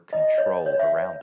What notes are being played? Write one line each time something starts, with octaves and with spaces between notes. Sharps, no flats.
D#5
C#5
C#5
E5